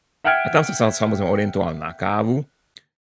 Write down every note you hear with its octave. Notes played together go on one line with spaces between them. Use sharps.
E5 F#5 G5 F6 G#6 D7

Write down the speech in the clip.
a tam som sa samozrejme orientoval na kávu,